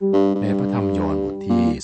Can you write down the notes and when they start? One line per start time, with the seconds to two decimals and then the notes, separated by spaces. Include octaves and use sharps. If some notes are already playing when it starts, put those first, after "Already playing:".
Already playing: G3
0.13 G2
0.35 G2
1.50 A#2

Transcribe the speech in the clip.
ในพระธรรมยอห์นบทที่